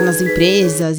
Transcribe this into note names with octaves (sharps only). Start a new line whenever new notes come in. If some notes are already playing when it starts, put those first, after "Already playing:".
Already playing: D#4 G#4 B4 G#6
D#4 G#4 B4 B6
D#4 G#4 C#5